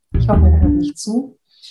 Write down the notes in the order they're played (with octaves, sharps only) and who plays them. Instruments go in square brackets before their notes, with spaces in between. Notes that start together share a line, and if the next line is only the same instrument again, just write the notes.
[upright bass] A#2
D#2
D4